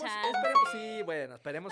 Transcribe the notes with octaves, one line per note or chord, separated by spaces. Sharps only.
A#5
F#5
E5
C#6
F5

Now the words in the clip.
chance. esperemos, sí, bueno, esperemos